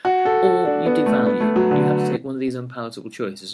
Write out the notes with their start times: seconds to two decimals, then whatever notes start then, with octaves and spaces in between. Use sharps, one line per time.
0.05 F#4
0.25 A4
0.45 A4
0.65 D4
0.86 B3
1.06 A3
1.26 B3
1.40 A3
1.56 F#3
1.71 D3